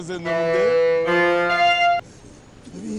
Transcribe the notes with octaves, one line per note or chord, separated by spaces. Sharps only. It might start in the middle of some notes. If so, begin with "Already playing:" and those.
E3
F3
F5